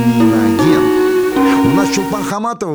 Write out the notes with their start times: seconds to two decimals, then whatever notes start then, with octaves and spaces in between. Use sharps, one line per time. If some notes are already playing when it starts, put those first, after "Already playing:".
Already playing: A#3
0.20 E4
0.59 D#4 F#4
1.36 C#4 A#4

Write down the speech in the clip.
не иноагент. У нас Чулпан Хаматова